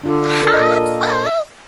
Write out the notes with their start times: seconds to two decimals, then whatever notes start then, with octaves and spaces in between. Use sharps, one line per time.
0.04 D3 D4 F4
0.42 D4 A4 A#4
0.54 A#2 D#5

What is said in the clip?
Hudson.